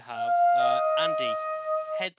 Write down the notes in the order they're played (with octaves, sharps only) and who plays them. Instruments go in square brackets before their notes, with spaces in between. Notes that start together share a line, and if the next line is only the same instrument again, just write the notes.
[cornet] F5
D#5